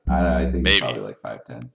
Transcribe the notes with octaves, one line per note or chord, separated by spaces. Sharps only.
C2 F#3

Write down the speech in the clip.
I, I think Maybe. probably like 5'10.